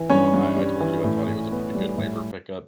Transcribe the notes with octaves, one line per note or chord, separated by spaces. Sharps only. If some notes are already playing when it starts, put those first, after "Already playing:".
Already playing: E3
G2 C#4 C#5
G2
G3
E3
A2
A2
B3
G3
A2